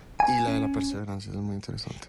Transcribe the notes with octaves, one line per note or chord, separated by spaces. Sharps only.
G#5
C#4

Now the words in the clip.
Y la de la perseverancia es muy interesante.